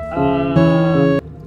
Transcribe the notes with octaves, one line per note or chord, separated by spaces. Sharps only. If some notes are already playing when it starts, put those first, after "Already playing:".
Already playing: E5
C#3
E3 C#5
C#3